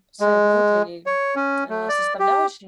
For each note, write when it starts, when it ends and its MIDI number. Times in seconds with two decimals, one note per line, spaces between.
0.20 0.82 56
1.06 1.35 73
1.36 1.64 61
1.69 1.89 57
1.89 2.13 74
2.19 2.46 67